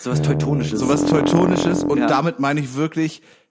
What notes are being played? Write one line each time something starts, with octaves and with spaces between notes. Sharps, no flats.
D#2 D3
F1 D4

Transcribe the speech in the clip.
Sowas Teutonisches. Sowas Teutonisches. Und Ja. damit meine ich wirklich,